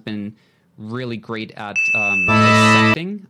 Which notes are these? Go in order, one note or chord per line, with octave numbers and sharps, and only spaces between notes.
E7
A2 E4 A4 D#5 A5 B5 D6